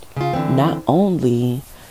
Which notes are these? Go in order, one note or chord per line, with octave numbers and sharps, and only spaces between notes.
C#3 F4
D3 E3 C4